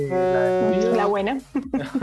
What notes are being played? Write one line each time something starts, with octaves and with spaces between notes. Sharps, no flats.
F#3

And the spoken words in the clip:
la La buena.